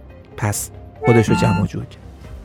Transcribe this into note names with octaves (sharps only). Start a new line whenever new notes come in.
A4 F#5
A1 F3 G#3 A5 F6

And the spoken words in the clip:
پس خودش رو جمع جور کرد.